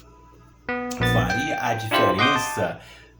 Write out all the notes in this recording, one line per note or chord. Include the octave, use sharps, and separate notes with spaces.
B3
A#1 B3 A6
G5
D4 E4 F4 G4 C5
D#5 F#5 C6 D6 D#6 G6
A5